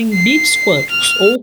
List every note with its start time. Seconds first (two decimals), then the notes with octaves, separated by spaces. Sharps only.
0.14 C7
0.90 F6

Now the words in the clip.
em bits quânticos, ou